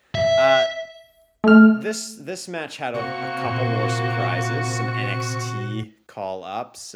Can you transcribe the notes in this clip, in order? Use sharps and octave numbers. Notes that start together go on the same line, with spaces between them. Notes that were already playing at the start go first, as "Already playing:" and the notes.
E5
A3 F6
C3 A#3 F#4 C#6
A#2 C4